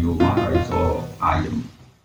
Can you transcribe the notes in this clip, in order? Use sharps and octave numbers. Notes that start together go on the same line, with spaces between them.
B2 F4
F4
F4
A4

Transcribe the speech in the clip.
rumah raiso ayam.